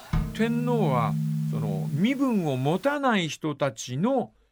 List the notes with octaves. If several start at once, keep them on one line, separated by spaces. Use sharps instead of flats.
D#3 A3